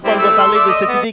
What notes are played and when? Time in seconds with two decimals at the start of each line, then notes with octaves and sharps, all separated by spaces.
0.04 G3 C4 E4
0.19 A3 E6
0.39 A4 C6 E6
0.55 A3 D5 E5
0.68 D#5
0.88 B3